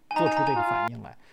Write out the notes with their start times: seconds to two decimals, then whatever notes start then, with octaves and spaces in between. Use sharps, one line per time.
0.11 G#5
0.16 D#4 A#5
0.26 G#5
0.37 A#5
0.47 G#5
0.57 F4